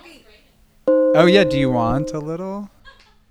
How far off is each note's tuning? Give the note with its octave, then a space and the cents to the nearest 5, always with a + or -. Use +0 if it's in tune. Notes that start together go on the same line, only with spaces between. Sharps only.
D#4 +0 C5 -5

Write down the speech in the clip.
Okay, Oh yeah. Do you want a little?